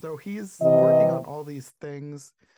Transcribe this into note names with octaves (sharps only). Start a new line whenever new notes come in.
C3 E3 D#5